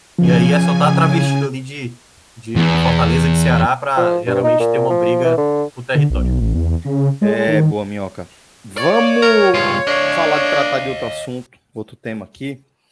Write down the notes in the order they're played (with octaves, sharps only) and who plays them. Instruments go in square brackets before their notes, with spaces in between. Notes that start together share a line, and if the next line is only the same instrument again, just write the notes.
[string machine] C#3 G#5 [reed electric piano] F3
[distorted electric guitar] E2
[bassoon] F3
G2
D#4
A#2
F3
E3
D3
[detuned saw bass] D3
B1
A1
E2
C#3
G#3
D#3
[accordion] C#5 [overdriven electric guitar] D5
[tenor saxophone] A#4
[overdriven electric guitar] C#2 G2 [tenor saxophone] F4
[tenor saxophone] D4 [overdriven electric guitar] D#5 F5